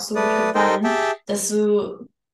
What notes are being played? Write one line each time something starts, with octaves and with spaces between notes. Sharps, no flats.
A3 B4 D5 D#6
D#4 A4 A#4 C5 D#5 G5
G4 G#4 E5 G5 A5